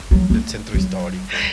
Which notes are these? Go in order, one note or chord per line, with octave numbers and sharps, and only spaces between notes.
F3 F#3
A3
F#3